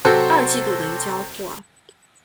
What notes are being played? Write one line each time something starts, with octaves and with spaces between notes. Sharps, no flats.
C3 F#3 C4 F#4 A4 C5